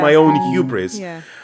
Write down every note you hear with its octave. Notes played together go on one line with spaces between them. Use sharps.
A#5
F#3 G#5
C3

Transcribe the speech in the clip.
my own hubris. Yeah.